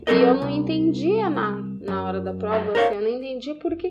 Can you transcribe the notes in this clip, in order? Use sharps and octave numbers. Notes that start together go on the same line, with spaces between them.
F#3 C4 C#4 A4 A#4 D#5
C2
F#2
A#4 C5 C#5 F5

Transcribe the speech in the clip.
E eu não entendia na, na hora da prova, assim, eu não entendia por que,